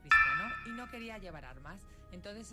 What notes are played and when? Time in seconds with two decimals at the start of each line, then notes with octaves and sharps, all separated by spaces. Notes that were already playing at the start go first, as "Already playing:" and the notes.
0.11 E6 A6 D7 D#7